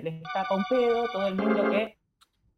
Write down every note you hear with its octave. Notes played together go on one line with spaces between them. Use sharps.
F#5 D6
A3 C#4 G4 G#4 C5 F5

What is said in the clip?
le escapa un pedo, todo el mundo que,